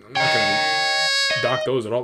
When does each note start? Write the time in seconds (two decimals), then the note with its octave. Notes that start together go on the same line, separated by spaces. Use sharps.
0.17 C#5 D#5 G5
1.31 D#5